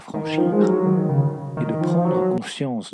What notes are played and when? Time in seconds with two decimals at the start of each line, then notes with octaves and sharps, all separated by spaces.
0.14 D#3
0.38 F3
0.52 G#3
0.62 F#3
0.86 D#3
1.09 C#3
1.57 D#3
1.81 F3
2.04 F#3